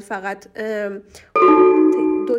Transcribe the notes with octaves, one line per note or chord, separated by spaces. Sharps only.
A4
F#4
D#4